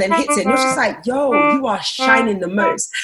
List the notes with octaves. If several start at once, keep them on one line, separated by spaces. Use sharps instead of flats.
E4
D4
C4
D4
C4
E4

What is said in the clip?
then hits it. And you're just like, yo, you are shining the most.